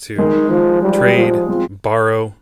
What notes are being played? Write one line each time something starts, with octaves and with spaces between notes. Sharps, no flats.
D#3 G#3 D#4 G#4
F3
G3
F3
G#3 C4 F4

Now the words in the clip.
to trade, borrow,